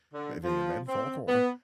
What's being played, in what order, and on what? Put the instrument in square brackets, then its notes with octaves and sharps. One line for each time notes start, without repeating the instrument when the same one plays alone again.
[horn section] D3
F3
C4
B3